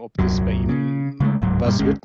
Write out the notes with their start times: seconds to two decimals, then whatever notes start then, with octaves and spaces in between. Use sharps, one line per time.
0.19 D#1 C2 F#2 F#3
0.69 C#3
1.20 C#3 G#3 A3
1.42 D1 C#2 G#2 F#3
1.64 F#2 A#2 G3
1.79 G#1 D2 G#3 C#4